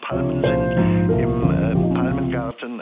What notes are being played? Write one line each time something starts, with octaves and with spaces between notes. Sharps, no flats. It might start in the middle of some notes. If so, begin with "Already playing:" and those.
C#2 C3 F3 C#5
C2 A#2 F3 C5
A#1 G#2 F3
C2 A#2 F3 A#4
G1 F2 C#3
A#1 A#2 F3 G4
D#4
C#4
C4
C#2 C3 F3